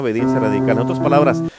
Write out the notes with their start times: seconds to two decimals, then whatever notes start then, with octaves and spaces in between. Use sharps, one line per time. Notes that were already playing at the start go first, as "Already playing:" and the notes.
0.19 C3
0.60 C3
1.00 E3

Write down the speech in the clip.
obediencia radical. En otras palabras,